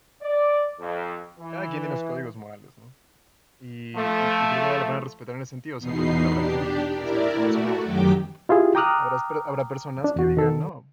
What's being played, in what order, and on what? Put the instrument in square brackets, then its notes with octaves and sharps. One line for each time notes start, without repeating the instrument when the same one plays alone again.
[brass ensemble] D5
F2
E3
[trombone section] F3 A3
[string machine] E2 B2 B3 D#4 C7
D4 G4
E4 A#4 D5
A3 F#4
F#2 D#3 F#3 G4 G5 D6
[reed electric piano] E4 F4 G4 G#4
G5 A#5 D6 D#6 F6 F#6
D4
E2 F#4
D#3 A4